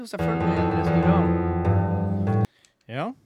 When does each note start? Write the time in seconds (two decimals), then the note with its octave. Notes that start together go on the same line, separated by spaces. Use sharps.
0.19 E2
0.40 F2
0.56 F2
0.71 F2
0.86 E2
1.02 F2
1.65 G2
2.27 A2